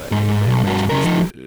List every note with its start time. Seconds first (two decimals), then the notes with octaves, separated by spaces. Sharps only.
0.12 G#2
0.47 B1
0.64 G2 F#4
0.90 C#3 A#4
1.05 F3 D#4